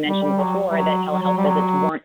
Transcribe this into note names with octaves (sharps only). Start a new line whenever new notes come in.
G3
G3
F#3
G3
F#3
F#3
F#3
G3
F#3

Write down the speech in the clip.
mentioned before that telehealth visits weren't